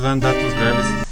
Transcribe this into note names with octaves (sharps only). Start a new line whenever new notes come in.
C3 D#4 G4 D5
D#2 G#3 A#5 E6 A6